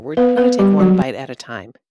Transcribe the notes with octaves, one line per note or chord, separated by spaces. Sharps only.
B3 B4
B3 B4
G3 G4
F#3 F#4